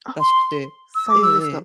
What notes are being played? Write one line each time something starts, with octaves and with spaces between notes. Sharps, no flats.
C6
E6
D6
E6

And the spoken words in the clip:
らしくて、左右ですか？